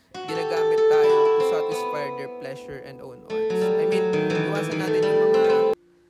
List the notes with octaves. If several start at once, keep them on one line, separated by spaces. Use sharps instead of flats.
F#4
A4
G4
A4
A4
G4
E4
F#4
E4
C4
B3
A3
F#3
G3
F#3
D#3
E3
D#3
E3
D#3
A3
G3
C4
B3
C4